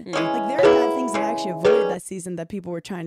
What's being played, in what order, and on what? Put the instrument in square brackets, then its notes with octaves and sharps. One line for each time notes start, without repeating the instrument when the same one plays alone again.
[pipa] E3 G#3 C#4
[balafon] C#5
[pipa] B2 A#3 E4 [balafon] G#4 B4
[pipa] C#3 E3 G#3
[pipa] D#3 G3 C#4 [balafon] G#4 B4